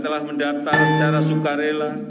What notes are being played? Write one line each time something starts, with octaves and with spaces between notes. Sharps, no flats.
D#3 A5